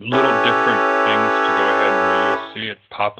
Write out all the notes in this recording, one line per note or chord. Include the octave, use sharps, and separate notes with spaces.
C#4 E4 G4 A4 B4 C#5